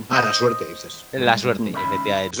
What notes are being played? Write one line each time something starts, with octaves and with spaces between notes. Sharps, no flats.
C5 D#5
G2 G#3
C#2 D#3 C#4 F#4 E5 B5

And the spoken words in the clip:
Ah, la suerte, dices. La suerte, Mm. efectivamente.